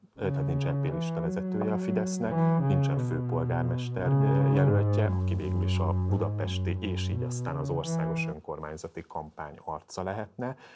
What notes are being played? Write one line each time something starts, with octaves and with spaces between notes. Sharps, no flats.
C#3
E3
F#3
E3
C#3
B2
C#3
G#2
F#2
F#2
G#2
F#2
F#2
B2
C#3
E3